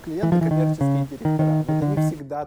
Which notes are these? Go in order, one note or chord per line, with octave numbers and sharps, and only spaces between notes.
E3
F3
E3
D#3
C#3
D#3
D#3
D#3
D3
D#3